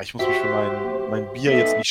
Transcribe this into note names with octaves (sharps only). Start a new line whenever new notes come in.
F#4 G4 C5 E5 B6
B3 D#4 A4 E5 B6